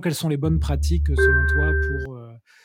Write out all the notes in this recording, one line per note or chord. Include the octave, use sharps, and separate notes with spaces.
D2
G4 G6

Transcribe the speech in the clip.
Quelles sont les bonnes pratiques selon toi pour, euh,